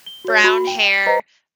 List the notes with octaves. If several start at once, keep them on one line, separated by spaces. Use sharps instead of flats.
G7
F#4 C#5
F#4 B5
G5
F#7
B4 C5 D#5 A#5